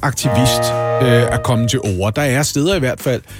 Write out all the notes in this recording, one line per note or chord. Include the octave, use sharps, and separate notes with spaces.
A#2 D#5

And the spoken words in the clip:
aktivist øh, at komme til ord. Der er steder i hvert fald,